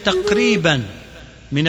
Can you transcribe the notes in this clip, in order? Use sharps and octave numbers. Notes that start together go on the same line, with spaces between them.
F#4
G#4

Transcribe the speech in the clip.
تقريبا من